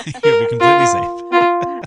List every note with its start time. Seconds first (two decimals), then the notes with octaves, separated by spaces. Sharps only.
0.23 A#4
0.60 F4
1.32 F4